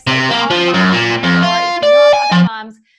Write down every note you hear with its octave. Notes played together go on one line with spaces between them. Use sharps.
C3
A#3
F3
F#2
A#2
F2
F4
D5
G#5
F3